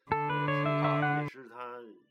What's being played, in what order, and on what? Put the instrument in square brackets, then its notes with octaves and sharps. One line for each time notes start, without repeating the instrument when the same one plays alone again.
[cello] D3 [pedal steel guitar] A4
[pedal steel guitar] B4
C#5
E5
E5
F#5